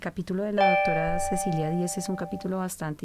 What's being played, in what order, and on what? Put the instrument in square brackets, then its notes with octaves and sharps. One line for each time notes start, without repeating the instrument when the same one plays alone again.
[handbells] D5 G5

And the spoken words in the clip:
capítulo de la doctora Cecilia Díez es un capítulo bastante